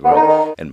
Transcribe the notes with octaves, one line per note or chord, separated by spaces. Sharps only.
B3
D3
D#4
D#3